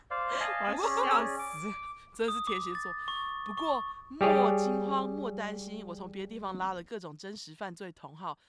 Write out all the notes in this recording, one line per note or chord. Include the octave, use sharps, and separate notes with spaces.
C5 D5 F5
D#5 F5 G#5 A5
C#4 G#4 D5
D6
D#6
D6
A6
C#6
C#6
G3 G4 G#4 C#5